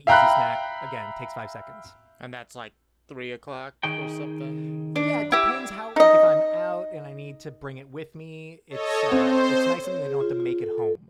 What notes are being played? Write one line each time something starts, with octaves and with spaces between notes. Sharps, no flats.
E5 F5 G5 A#5 B5 F#6
D#3 G#4 G5
D4
E4 G4
D#4 D#5
A4 C#5 D#5
C4 C5
C#5
G#4
F4
F4
A4
A4